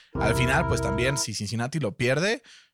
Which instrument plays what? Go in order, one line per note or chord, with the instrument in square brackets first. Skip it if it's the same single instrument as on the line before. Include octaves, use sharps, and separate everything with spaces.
[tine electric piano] B1 E2 C3 [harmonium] E4 A#4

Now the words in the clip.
al final pues también si Cincinnati lo pierde,